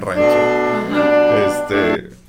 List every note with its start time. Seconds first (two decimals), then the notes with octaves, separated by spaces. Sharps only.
0.16 B2 A3 D4
0.93 B2 G3 D4
1.70 A2 A3 D4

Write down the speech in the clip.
rancho. Ajá. Este,